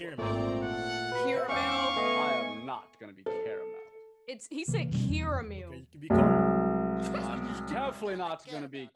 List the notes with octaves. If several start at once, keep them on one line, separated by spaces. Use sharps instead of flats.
G#1 A#2 A3 C4 D5 A#5
A4 F#5
F#4 B4 B5
E2 G#2 C#4 F5 G5 C#6 D6
A3 B3 D#5 G#5
A4
C3 E3 A#3
B2 D#3 G3 C#4
E2
C2 F#3 G#3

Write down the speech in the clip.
caramel. Caramel. I am not going to be caramel. It's he said caramel. Okay, you can be caramel. Oh, I'm definitely not going to be